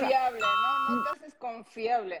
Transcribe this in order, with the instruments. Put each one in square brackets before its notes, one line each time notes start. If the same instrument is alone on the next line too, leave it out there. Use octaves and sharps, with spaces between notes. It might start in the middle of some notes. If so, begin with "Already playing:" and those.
[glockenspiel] C#6 E6 F6 E7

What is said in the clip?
confiable, ¿no? No te haces confiable.